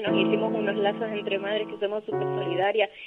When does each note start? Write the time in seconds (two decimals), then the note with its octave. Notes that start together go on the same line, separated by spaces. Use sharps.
0.07 E3 F#3 A3 C4
2.12 C#3 F#4